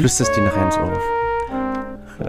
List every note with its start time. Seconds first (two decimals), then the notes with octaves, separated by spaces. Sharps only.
0.22 C#5
0.52 D#4
0.88 A#4
1.50 C4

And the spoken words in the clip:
Flüsterst dir nachher ins Ohr.